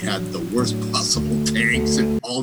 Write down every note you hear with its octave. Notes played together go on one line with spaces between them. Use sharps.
A2 F#3 D4
A2 F#3 D4
D2 D3 A3 F#4
D2 D3 A3 F#4